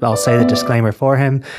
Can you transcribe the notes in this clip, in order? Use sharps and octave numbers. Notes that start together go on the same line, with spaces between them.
B4 D5
E5
B3 D5
D5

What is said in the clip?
I'll say the disclaimer for him.